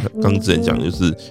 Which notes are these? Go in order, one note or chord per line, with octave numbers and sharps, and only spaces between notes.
A3
A#3